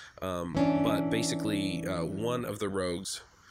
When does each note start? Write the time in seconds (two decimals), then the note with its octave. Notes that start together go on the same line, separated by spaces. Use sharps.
0.55 E3 C#4 D4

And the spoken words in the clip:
um, but basically, uh, one of the rogues